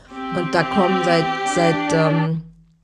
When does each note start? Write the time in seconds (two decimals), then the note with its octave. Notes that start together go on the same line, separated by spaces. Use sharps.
0.11 C4 G4
0.57 G4
1.47 D4